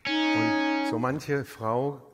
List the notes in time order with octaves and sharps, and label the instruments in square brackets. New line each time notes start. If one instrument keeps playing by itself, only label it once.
[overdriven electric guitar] C#4 [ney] D#4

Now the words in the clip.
Und so manche Frau